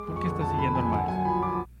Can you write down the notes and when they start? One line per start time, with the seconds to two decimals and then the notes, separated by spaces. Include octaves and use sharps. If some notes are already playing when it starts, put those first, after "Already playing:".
Already playing: G#3 D6
0.08 F2
0.16 C#6
0.25 D3
0.41 F2 A5
0.58 D3 B5
0.75 F2 G#5
0.92 D3 F#5
1.08 F#2 G#5
1.25 F3 B5
1.42 F3 D6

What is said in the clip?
¿Por qué estás siguiendo al maestro?